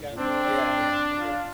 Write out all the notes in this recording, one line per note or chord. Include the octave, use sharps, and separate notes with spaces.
C4 D4
F4